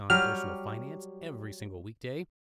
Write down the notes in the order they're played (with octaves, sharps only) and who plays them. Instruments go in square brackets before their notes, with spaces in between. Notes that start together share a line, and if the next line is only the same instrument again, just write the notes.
[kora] F#3 G3 G4 [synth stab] F6